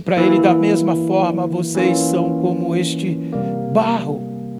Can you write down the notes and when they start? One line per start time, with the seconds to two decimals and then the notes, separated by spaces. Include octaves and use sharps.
0.17 E3 A#3 E4
1.75 E3 A#3 C#4 F4
3.33 C3 G3 A#3